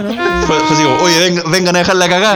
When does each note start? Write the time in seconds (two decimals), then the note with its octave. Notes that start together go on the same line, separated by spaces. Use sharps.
0.17 F4
0.47 D#4